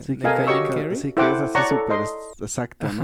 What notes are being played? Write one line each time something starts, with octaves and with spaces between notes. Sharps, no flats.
A4 A#4 D#5 F5 G#5
F#4 G4 C#5 D#5 C#6 E6
E4 A4 C5 F#5 G5 D6
C#5 D5 F#5 A5 A#5 C#6
A4
D#5 C6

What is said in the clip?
Sí, de la de Jim ca- Carrey. sí, que es así súper es- exacto, ¿no?